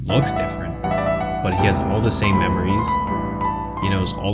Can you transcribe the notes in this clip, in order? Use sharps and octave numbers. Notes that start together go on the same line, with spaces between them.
A1 G2 E3 E5
F#5
E5
A1 G2 E3 F#5
E5
D5
E5
F#5
A5
E1 D2 C3 E3 G5
C6
E1 D2 C3 E3 B5
B5
C6
B5
A1 G2 E3 B5
B5
A5
C6
A1 G2 E3 B5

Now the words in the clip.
looks different but he has all the same memories. He knows all